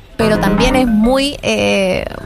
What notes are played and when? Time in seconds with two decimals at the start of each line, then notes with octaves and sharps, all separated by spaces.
0.21 B2 E3
0.34 G#2
0.38 E3
0.46 G#2
0.54 F#2 G#3
0.70 G2 G3
0.87 A#3
1.04 G3